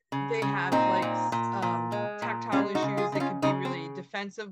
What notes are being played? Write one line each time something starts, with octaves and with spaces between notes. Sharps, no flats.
C#3
C#3
A#2 C4 D#4
A#2
A#2
A#2
G#3
A#2
G#3 C#4 F4
D#4 F#4
C#3
F4 G#4
C#3 D#4
C#4 F4
C#3 C4 D#4
C4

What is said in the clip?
they have like um, tactile issues that can be really defensive